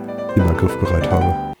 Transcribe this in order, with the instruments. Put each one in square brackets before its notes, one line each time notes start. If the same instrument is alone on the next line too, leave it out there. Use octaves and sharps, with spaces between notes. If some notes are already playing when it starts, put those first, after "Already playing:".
Already playing: [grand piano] A2 G3 B3
D5
D5
C5
E2 C3 E3 G3 B4
A4
B4
C5
D2 D3 G3 B3 D5
F#5
G5